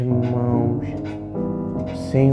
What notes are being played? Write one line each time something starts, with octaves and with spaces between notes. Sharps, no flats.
G#1
F#2 D3
G#2
E3 G3 B3
F1